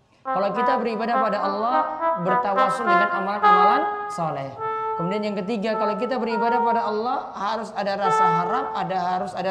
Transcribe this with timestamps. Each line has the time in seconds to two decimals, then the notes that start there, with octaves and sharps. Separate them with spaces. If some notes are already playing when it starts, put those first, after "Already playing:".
0.26 C4
0.56 B3
1.13 C4
1.42 D4
1.71 D#4
2.00 E4
2.28 B3
2.57 C4
2.86 F4
3.43 G#4
4.59 A4
5.74 A4
6.31 A#4
8.04 A4